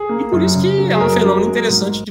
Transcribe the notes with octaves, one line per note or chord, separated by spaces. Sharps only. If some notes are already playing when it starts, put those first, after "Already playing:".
Already playing: G#4
A#3
F#2
C#3
F#3
G#4
F#2 A#4
F#3
G#3
G#2